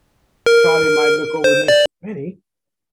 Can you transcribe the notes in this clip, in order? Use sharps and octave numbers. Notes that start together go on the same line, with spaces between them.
A#4
C5
D5